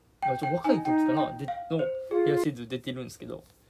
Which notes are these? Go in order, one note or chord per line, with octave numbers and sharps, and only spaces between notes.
G5
G5
D#4 G#5
D#4 G5
G5
F5
C5
F4 G#4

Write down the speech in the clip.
がちょ若い時かなでのレア・セドゥ出てるんですけど